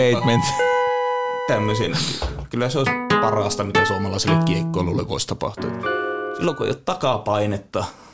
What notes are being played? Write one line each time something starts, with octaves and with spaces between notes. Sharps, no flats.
G#5 B5
B4
B3
G#3
A4
E3
F#2 A#2
G#2 F4 F#4 C5 D6 F#6
D2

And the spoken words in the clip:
statement. tämmöisiä. Kyllä se olisi parasta, mitä suomalaiselle kiekkoilulle voisi tapahtua. Silloin kun ei ole takapainetta,